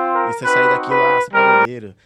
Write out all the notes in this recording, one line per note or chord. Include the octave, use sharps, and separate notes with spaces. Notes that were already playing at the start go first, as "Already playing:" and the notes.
Already playing: C4 F4
A#4
C4 D#4 F#4 B4
B4
G3 C4 A#4